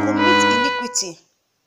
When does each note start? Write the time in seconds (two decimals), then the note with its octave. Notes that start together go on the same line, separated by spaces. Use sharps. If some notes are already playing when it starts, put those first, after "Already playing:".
Already playing: G#2 D4
0.19 B4